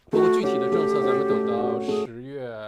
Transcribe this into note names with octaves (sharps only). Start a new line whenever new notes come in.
A3 F#4
C#4 F#4 G4
A3
C#4 F#4
A3
C#4 F#4
A3 G#4